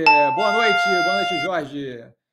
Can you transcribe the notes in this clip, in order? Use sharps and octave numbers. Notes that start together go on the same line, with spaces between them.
A5
F5